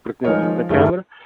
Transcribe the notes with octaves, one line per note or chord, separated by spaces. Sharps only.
F3 G#3 D#4 A#4 C#5 D#5
F3
G2 D#3 E3 G3 A3